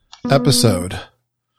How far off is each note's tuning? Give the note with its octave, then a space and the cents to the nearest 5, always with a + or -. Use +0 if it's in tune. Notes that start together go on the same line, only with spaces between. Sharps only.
B3 -20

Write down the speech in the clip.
episode.